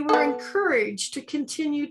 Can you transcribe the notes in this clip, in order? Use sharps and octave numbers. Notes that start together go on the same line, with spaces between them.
B3 A4